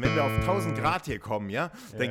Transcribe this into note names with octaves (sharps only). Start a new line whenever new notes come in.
A2